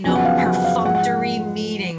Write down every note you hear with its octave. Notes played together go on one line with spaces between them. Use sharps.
F2 C#3 F#3 B3 G#5
F#5
F5
G#5
F2 C#3 F#3 B3 F#5
F#5
F5
G#2 F3 G#3 F#5
F#5